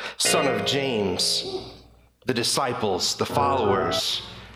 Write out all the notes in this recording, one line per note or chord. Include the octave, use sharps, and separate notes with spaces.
A#1 B4 D#5 F5
F#2 B2
A#1 F#4 D#6
E5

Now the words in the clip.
son of James. The disciples, the followers